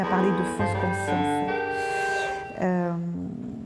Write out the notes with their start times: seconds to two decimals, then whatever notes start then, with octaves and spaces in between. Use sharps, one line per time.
0.03 E2 A4 C6 G#6
0.59 G2 F3 G6
0.74 G3
1.07 D3
1.48 G4 G#4 A#4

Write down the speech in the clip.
a parlé de fausse conscience. Euh,